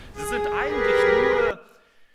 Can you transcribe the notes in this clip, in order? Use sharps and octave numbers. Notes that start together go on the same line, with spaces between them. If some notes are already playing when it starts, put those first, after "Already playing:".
G#4
G4 G#4 A#4 B4